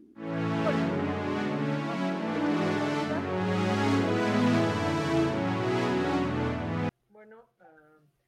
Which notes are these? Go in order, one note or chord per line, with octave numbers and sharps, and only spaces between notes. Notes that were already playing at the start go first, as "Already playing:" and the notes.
A2 E3 A3 C#4
F#2 C#3 E3 A3 C#4
F#2 D3 G#3
B2 G#3 D4 F#4
D3 A3 C#4
F#3 C#4 E4
G#2 E3 A3 D4
G#2 E3 G#3 D4 F#4
D3 A3 D4 A4
F#2 C#3 F#3
G#2 F#3 C#4 G#4
G#2 F#3 A3 C#4 G#4
A2 G#3 B3 E4 B4
A2 E3 G#3 B3 E4
F#2 D3 A3 E4
E2 C#3 E3 A3 E4
A2 F#3 C#4
B2 F#3 B3 E4 G#4
E2 D3 F#3 C#4 F#4
E2 B2 A3 D4
G#2 E3 B3